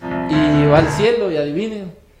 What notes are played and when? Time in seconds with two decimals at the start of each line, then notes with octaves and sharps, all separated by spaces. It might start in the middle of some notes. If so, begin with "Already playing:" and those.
Already playing: C2 C3 F3
0.11 C2
0.33 D2
0.54 D3
0.74 E1